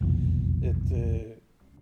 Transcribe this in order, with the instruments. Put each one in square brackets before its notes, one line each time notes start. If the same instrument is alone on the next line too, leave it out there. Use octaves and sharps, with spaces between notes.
[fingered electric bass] F1 B1 E2 A#2